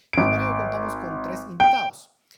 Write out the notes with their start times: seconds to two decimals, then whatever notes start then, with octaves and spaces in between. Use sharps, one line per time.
0.13 G#1 D7
1.60 G5